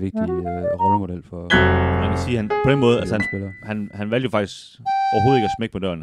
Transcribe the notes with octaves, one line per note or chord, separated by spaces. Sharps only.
A3
F#4
F5
D5
A#5
F1 F#3 F#6 G#6 B6 G7
G#4
B6
G5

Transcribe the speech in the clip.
vigtig øh, rollemodel for Og man kan sige, han, på den måde, altså han, han, han valgte jo faktisk overhovedet ikke at smække på døren.